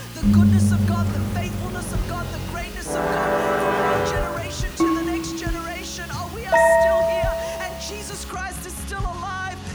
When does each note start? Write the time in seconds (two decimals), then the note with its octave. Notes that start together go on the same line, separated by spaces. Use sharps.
0.23 F#1 G2 G#3
2.87 E2 D3 E3 G3
4.80 E4
6.52 E5 A#5 A#6